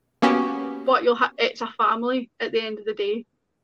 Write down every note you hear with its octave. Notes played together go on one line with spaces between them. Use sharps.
A#3 B3 C#4 F#4 G4